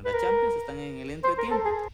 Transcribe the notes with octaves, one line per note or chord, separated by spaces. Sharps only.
B4
A#4
C5
A#4
A4
G#4